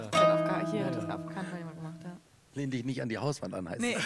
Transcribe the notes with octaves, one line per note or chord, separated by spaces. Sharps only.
E3 D#4 D#5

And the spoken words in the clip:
ja. Das hat auf, gar- hier Ja, hat das ja. auf keinen Fall jemand gemacht, ja. Lehn dich nicht an die Hauswand an, heißt Nee, es.